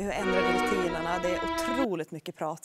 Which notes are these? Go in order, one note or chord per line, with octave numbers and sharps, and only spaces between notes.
F#3 B3 D#4 F#4 A#4
E4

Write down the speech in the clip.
Hur ändrar vi rutinerna? Det är otroligt mycket prat.